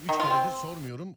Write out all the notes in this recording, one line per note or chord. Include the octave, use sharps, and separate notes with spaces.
D#3
F4
C4